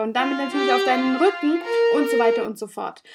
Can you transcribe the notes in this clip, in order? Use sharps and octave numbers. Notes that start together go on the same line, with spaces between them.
F4
G4
F4
A#4
A#4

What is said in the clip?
und damit natürlich auf deinen Rücken und so weiter und so fort.